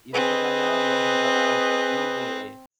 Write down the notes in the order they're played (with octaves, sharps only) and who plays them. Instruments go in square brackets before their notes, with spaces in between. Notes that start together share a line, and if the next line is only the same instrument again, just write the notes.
[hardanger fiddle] C4 [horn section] G#4 B4 D#5